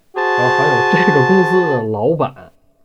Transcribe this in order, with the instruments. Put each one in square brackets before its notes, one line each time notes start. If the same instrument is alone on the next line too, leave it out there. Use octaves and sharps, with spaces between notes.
[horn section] F#4 G#4 C5 A5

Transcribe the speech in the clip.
然后还有这个公司的老板，